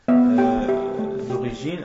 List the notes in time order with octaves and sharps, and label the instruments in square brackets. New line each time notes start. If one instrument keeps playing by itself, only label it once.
[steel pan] B3 E5
G4 G5
G4 E5
A3
G4